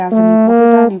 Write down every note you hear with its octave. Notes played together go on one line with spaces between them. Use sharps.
A3
A#3